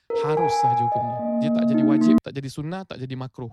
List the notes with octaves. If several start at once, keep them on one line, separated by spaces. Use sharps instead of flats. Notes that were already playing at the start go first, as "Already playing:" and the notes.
A#4
G#5
G#5
D#5
A#3
A#3
D#4
A#3